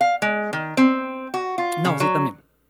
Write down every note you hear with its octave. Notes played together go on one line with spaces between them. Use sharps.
F5
G#3
D#3
C4
F#4
F4
C#3
F#3